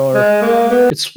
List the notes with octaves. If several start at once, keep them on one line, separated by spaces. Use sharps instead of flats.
G#3
A#3
B3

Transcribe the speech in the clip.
are it's